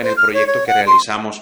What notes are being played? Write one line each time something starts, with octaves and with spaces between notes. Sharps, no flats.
C5
F6
C#5
C#5
F#5
C6